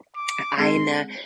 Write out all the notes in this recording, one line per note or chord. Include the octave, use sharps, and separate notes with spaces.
D6
G#3 C4 G#4 C6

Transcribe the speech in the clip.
eine